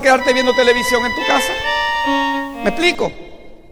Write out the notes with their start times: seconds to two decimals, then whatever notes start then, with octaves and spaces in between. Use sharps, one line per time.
0.21 B5
1.20 A4 C5
1.64 D5 A#5
2.04 C#4
2.54 A#3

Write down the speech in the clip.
quedarte viendo televisión en tu casa. ¿Me explico?